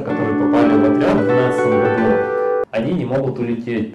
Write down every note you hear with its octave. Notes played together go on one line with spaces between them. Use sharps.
D4 F#4
E4 G4
B4
F#4 A4
F#4
G4
A4
G4 B4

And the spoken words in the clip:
которые попали в отряд в 2012 году, они не могут улететь.